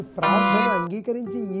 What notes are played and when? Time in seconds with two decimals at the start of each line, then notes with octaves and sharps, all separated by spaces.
0.23 G3 F4 B4 D6 E6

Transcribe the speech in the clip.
ప్రార్థన అంగీకరించి